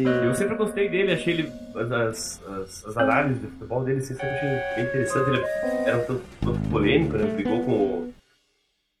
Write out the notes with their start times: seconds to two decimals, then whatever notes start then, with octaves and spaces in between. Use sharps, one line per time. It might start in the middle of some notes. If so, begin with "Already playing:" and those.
0.05 A#3 B3 C5 C#5 D#5 F#6
2.99 C4
4.19 C#5 F#5 G5
5.10 C5 D#6
5.42 D#5
5.63 B3 C4
6.42 G#1
6.70 D2
7.22 A3
7.45 B3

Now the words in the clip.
Eu sempre gostei dele, achei ele. As, as, as- as análises de futebol dele assim, sempre achei bem interessante. Ele era um tanto, tanto polêmico, né? Brigou com, o-